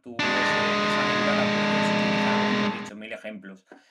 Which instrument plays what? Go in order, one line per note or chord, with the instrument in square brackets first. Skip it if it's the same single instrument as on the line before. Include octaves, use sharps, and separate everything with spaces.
[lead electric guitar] G#3 D4